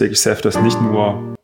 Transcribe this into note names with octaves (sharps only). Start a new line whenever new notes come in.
A#2 G3 D4 G#4